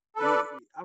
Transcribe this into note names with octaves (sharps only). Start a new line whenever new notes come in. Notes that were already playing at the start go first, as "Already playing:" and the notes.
A4 B4 D5